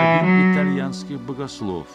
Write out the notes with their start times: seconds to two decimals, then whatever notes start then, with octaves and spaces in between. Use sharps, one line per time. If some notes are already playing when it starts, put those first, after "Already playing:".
Already playing: E3
0.25 F#3